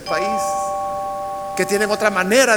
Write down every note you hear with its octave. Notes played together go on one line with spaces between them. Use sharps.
D5 G5 C#6